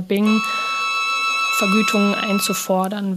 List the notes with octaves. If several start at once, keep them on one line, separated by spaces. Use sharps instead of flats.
C#6 E6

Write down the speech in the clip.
Bing Vergütungen einzufordern,